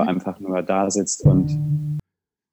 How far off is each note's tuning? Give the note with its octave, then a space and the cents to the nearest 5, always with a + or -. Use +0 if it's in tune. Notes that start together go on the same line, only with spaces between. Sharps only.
D3 +25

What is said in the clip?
er einfach nur da sitzt und